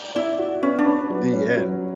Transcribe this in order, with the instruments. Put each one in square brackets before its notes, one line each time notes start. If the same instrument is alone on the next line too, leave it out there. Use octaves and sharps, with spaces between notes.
[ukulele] E4 [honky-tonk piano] D5
[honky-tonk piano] F#4
[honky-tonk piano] B3 [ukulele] C#4
[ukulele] D4
[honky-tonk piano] B4
F#3
C#4
F#3